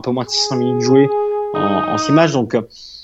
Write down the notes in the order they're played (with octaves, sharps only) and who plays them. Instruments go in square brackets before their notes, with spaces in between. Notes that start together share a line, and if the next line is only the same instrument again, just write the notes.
[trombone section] G#4
[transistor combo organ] D#4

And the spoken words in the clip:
peu moins de 600 minutes jouées en, en six matchs. Donc,